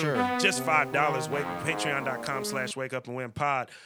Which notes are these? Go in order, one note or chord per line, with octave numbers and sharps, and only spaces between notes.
B3
C3
D#3
F2
G#2
A#2
G#3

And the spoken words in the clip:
sure. Just five dollars. Wake patreon.com slash wake up and win pod.